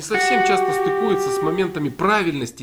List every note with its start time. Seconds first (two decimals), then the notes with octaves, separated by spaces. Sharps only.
0.14 F#4 G4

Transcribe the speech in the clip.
совсем часто стыкуется с моментами правильности